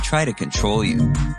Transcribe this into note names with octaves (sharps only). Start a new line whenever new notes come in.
C#3
A#3
D3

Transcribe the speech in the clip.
try to control you.